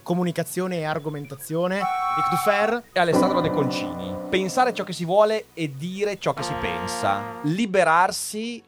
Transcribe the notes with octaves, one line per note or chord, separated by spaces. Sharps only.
F#5 G5 C#6 E6
B1 C4 D4 B4 B5
F3 A#3